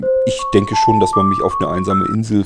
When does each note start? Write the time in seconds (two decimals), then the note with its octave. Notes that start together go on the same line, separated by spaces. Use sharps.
0.03 C5
0.39 C#6
0.73 A5
1.13 D6
1.51 C#6
1.90 E6